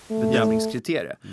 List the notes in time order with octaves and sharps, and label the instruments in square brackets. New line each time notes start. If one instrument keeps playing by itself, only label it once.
[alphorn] A3